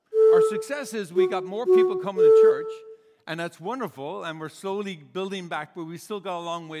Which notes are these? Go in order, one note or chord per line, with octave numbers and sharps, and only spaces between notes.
A4
F#4
F#4
A4